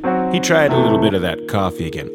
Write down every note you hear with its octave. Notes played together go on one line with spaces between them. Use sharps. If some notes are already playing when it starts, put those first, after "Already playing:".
F#3 C4 F#4
C3 E3 A3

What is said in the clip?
he tried a little bit of that coffee again.